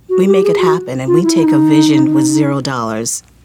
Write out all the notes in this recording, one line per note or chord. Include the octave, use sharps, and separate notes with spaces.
F#4
G4
G#4
F#4
F4
E4
D#4